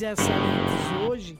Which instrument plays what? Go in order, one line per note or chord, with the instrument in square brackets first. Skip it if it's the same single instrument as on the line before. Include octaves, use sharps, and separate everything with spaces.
[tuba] F#1 [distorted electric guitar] C2 D#3 [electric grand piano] G2 C#7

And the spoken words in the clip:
e excelentes excelentes hoje